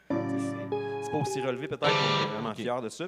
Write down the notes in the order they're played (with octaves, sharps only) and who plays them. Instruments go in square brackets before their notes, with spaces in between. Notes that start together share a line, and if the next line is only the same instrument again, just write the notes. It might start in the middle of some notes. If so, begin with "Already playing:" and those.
[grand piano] A2 C#3 F#3 [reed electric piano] C#4 [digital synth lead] D5
[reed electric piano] G#4 [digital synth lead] G#5
[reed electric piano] G4
[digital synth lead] D3 [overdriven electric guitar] E3 G3 [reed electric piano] G#4 C5 [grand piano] A5 E6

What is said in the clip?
C'est pas aussi relevé peut-être, mais on était vraiment fiers de ça.